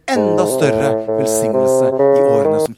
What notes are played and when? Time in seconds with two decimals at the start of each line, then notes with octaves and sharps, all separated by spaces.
0.15 G#2
0.50 C3
0.61 A2
1.08 A2
1.53 C3
1.91 C3
1.99 C#3
2.45 D#3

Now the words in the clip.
enda større velsignelse i årene som